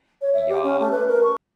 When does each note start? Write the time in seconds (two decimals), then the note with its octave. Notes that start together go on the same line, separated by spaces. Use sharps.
0.21 C#5
0.33 E5
0.49 G4
0.63 C#4
0.80 A3
0.91 B4
1.07 A#4
1.23 C#6